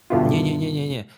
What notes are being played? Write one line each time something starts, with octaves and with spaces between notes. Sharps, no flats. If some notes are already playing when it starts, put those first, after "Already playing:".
G2 B2 D3 B3 E4 F4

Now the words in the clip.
Nie, nie, nie, nie, nie.